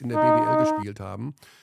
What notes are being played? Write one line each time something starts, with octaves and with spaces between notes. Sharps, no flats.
D#4
D#4